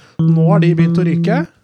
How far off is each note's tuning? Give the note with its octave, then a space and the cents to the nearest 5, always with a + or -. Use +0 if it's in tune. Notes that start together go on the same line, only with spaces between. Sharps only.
E3 -25
E3 +35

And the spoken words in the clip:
Nå har de begynt å ryke.